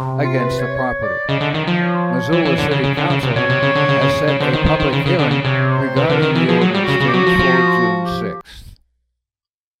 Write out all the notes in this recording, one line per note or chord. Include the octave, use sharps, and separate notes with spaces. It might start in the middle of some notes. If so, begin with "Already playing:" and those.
Already playing: C3
F4
B4
C#5
C#5
D5
C#3 D#5
D3
D#3
F3
C#5
E3
E3
D3
C#3
C#3
D3
C#3
C3
B2 C#5
C3
C#3
D3
C#3
C#3
C#3
D3 C5
D#3
D#3
D#3
C#3
C#3
D3
C#3
C3 C#5
C5
C3 B4
D3
A#4
D#3
E3
F3 G#4
F#3
G3
F#4
C#3
C#3 F#4
G4
F#3 F#4
F3
F3
G4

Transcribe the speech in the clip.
against the property. Missoula City Council has set a public hearing regarding the ordinance change for June 6th.